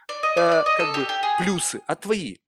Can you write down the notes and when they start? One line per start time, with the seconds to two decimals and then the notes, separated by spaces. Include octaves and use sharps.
0.09 D5
0.23 D#5
0.37 D5
0.52 D5
0.66 D#5
0.80 A4
0.94 G4
1.09 G4
1.23 G#4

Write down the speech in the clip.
э, как бы плюсы, а твои.